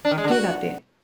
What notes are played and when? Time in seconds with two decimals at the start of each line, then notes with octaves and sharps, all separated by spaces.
0.05 D4
0.11 D#3
0.18 G#3
0.24 D3
0.31 F#4